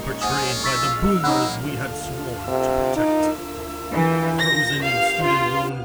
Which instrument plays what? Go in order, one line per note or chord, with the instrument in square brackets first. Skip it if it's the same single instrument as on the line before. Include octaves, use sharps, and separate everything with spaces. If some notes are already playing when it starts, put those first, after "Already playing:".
[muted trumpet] F4 [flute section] C5 F#5 G#5 [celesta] D#6
[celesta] C#6 A6 B6 [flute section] E6
[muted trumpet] A#3 [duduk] D#4 [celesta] F#5 B5 F#6
[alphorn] C3
D#4
[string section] E3
A#6
F5
F4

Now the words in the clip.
betrayed by the boomers we had sworn to protect. Frozen in student loan